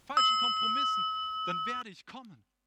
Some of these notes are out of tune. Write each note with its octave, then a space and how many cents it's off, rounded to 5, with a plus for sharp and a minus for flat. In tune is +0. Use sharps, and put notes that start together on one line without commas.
E6 -45